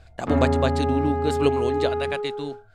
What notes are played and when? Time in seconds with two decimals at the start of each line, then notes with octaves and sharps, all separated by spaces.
0.27 E2 C#3 G#4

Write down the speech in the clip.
Tak pun baca-baca dulu ke sebelum melonjak atas katil tu?